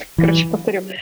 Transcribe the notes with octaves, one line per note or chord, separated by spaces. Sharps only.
E3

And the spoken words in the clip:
Короче, повторю.